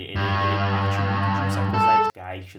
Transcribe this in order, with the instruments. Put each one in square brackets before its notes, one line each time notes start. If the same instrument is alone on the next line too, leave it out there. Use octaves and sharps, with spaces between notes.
[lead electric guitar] G2
A4 A5